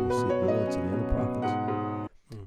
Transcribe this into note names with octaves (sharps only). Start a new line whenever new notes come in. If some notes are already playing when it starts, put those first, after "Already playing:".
Already playing: B2 F#4
B4
B2
C#5
F#3
D#5
C#4
B2
B2
G#2 F#5
G#2